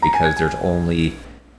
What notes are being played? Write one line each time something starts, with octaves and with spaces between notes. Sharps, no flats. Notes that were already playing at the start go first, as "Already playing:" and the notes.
A#5
G#5
G#6
G#5